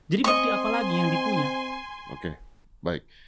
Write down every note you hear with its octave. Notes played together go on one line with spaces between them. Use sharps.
C4 D#5 G#5 C6 C#6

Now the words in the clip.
Jadi bukti apa lagi yang dipunya? Oke, baik.